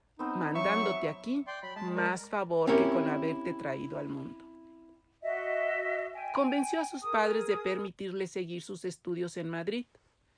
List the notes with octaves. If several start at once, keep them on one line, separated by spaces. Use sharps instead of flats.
B3 C4 D#4
F#3 E5 C#6
D5 G5 C6
F#3 B5
G#3 A5
A#4 D5
C4 C#4 E4 G4 A#4 C#5
F#4 D#5 E5
G5 G#5
G#4 A#4 D#6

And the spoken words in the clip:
mandándote aquí, más favor que con haberte traído al mundo. Convenció a sus padres de permitirle seguir sus estudios en Madrid,